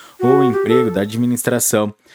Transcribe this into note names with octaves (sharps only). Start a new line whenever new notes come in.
F#4
G4
A4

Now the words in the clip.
ou emprego da administração,